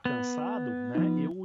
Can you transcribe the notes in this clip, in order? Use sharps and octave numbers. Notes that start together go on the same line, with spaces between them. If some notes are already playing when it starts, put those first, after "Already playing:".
B3
F3 D#4